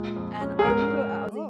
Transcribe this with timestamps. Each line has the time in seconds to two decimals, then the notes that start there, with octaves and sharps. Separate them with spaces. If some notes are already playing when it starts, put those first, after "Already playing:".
Already playing: A#2 G#3
0.16 F2
0.41 C#4
0.59 G#4
0.65 G#2 A#4
0.90 C#4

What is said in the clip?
And I remember I was oh.